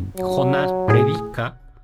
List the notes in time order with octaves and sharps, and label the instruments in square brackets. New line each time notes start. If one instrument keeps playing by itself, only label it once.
[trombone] F#3
[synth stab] A2 G#4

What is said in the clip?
Jonás, predica,